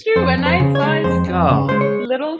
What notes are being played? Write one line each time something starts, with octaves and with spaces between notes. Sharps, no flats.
F2 C5
F2
C5
C#3
C#5
G#3
F2 C5
F2
C#3
G#3 C5
C#5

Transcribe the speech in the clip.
it. true and i saw his like, oh. little